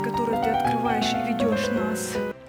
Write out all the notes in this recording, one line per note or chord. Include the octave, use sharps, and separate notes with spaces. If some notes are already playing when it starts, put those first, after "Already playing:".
Already playing: D3 G3 A#5
A#5
B3
F5
F#5
G5
B2 G#5
G5
F#5
A3 F#5
F5
G#2 C#5
C5
B4
F#3 C5
G#3 B4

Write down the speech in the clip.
которое Ты открываешь и ведешь нас,